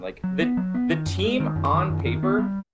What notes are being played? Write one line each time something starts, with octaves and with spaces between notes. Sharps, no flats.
F#3
B3
F#3
B3
D#3
F#2
G#3
D#3
F#2
D#3
F#2
D#3
B3
G3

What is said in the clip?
Like the the team on paper